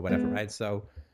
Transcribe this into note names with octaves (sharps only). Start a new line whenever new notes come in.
G#3 B3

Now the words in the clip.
whatever, right? So.